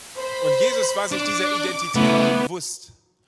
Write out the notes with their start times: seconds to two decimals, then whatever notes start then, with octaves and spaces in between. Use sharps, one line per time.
0.17 C5 B5
1.12 D4 D6
1.95 C#3 A3 B3 E4